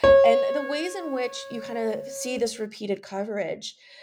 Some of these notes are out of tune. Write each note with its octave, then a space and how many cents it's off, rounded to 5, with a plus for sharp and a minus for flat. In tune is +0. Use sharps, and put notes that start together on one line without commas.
C#5 -25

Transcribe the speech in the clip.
and the ways in which you kind of see this repeated coverage,